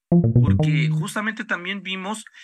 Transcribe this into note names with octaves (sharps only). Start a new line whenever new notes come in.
F3
A#2
B2
G2
D#3